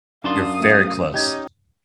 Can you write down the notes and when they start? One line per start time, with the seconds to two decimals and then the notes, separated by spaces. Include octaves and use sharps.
0.24 F#2 D4 F5 A5 C6 D#6
0.60 A3
1.14 C#4 D#4 G4 G#6